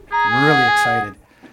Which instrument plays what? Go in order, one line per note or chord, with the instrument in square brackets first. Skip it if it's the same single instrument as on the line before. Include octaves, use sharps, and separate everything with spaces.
[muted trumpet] G#4 [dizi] A#5
[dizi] G#5
F#5
G#5
F#5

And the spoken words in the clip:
I'm really excited.